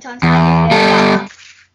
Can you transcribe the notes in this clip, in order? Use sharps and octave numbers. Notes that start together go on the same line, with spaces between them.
E2
G3 A4